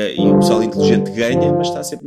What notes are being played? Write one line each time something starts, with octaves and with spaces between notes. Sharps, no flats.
G2 D3 F3
G2 D3
G2 D3 F3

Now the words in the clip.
a- e o pessoal inteligente ganha, mas está sempre